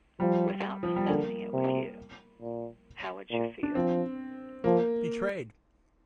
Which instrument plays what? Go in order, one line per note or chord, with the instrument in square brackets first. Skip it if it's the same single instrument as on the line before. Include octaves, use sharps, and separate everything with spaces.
[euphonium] F3 [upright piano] G3
[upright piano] F3
G3
[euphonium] D3 [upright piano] A#3
[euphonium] C3
A#2
A#2
[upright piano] D4
[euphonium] F3 [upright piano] C4
[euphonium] F3 [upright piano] A#3